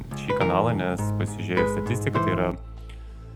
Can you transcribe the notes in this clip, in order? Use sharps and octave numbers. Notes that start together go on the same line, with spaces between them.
C#2
B4
E3 A#4
C#2
G#2
G#2
G#3 B4
G#2
E3 C5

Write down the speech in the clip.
šį kanalą, nes pasižiūrėjus statistiką, tai yra